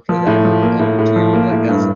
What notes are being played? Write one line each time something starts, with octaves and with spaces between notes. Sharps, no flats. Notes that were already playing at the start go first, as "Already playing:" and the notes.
F3
A2
F3
A#3
A2
A2
F3
A#3
A2
G2